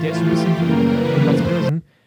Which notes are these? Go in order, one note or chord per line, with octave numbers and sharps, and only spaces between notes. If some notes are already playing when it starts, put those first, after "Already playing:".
Already playing: A2 E3 A3 F4
G4
F#2 C#3 E3 G3 A#3 A#4
B4
G#2 F3 A3 C5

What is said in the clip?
Der ist so ein bisschen wie, wie Mats Pedersen